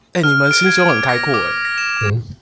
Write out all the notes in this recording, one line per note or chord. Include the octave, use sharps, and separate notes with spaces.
F6
D7
G#6
D6
A#6
D6
A#6
E7